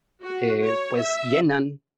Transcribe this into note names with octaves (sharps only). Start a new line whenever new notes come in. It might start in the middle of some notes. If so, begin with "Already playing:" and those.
F#4
C#5
E5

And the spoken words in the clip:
eh, pues llenan,